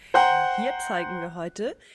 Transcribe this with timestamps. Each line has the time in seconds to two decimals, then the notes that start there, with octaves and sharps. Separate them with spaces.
0.14 C5 F#5 G5 A#5